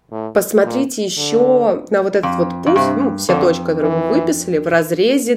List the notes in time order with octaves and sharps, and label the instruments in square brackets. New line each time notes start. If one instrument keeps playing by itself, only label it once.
[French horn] A2
A#2
D3
[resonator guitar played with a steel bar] F2
F2
[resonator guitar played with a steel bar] G2 [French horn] C3
[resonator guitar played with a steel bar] F2 [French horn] D3
[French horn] E3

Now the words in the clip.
посмотрите еще на вот этот вот путь, ну, все точки, которые вы выписали, в разрезе